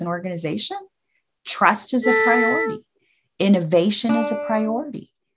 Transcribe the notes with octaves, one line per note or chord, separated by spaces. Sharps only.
A4 B6
D4